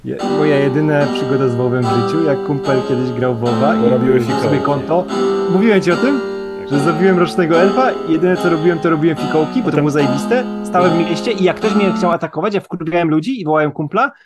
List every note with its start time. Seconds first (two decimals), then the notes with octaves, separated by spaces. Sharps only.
0.19 A#2 G3 B3 D4
1.01 B2 G3 A#3
1.82 G3 B3 E4 G4
2.64 F3 G#3 C#4
3.46 D3 F3 A3 C4
4.27 C3 F3 G#3 C#4 F#4
5.09 C3 E3 G3 B3 D4
5.90 G3 A#3 D4 F4
6.72 A2 F#3 A#3
7.54 C3 E3 G#3 B3
8.35 D#3 G#3 C4
9.17 B2 F#3 B3
9.98 F3 G#3 B3
10.80 F3 G#3 C4
11.62 F#3 A3 D4 F4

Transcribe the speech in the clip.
Moja jedyna przygoda z WoWem w życiu, jak kumpel kiedyś grał w WoWa Bo i sobie konto. Mówiłem ci o tym? Tak. Że zrobiłem rocznego elfa jedyne co robiłem, to robiłem fikołki, Potem... bo to było zajebiste. Stałem w mieście i jak ktoś mnie chciał atakować, ja wkurwiałem ludzi i wołałem kumpla,